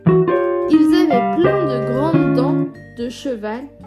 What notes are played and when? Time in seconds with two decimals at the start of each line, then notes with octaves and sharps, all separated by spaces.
0.07 E3 F#4
0.28 F4 G4 C5 C#5
0.73 D#4
1.10 G3 F5
1.43 C#2 G4 C5 D#5
2.13 D#3 C#4 F4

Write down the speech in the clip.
Ils avaient plein de grandes dents de cheval